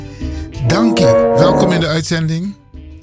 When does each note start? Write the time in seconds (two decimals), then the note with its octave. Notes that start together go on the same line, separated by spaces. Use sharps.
0.65 A#2 E4
0.98 A#3 A#4 C#5
1.36 D2 G#2 D3 B3 C#5